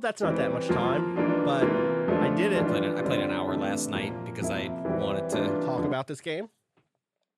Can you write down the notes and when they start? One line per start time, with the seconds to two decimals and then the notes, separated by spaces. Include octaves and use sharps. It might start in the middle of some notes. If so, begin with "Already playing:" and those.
0.23 E3 G3 C4
0.69 F3 A#3 F4
1.16 E3 A#3 D4 F4
1.61 C3 E3 A#3 F4
2.08 F3 A3 D4 F4
2.54 E3 G3 D4 F4
3.01 D3 G3 C4 F4
3.48 C3 E3 A3 D4
3.94 A#2 F3 A#3
4.39 C3 F3 A#3 E4
4.85 E3 G3 C4 E4
5.32 E3 G3 A#3 D4 F4
5.78 D3 F3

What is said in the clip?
That's not that much time, but I did I it. played an, I played an hour last night because I wanted to. Talk about this game.